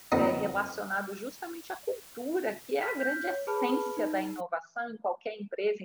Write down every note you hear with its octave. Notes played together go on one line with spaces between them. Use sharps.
F2 A#2 F3 B3 D#4
F6 B6
G6
C#5
G#4 B4 A5 B5 F6
D#4